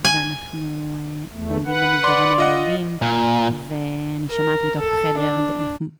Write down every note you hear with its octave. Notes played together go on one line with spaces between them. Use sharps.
G#5
E2 A3
B4 F#5
D5 C6
F4 D#5 F#5
A#2
A#4
A4
D4